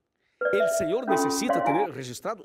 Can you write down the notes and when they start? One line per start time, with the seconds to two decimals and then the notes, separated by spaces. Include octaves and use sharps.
0.41 B4 D5
0.60 E5
1.08 C#4 F4 A4 G5 C6
1.49 C#5 D5 F5 C6
1.65 E4 F#4 G#5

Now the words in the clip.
¿El Senhor necessita ter registrado?